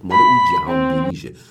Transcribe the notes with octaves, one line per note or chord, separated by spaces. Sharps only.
B5
C4